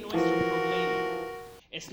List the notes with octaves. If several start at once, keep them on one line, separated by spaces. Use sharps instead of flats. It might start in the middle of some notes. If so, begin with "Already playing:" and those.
E3 F3 F#4 A#4